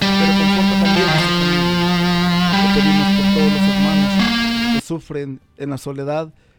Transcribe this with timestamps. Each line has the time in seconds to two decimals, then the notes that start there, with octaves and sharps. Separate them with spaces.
0.02 G3
0.85 G3
0.96 F3
1.08 D#3
1.18 F3
2.53 G3
4.19 A#3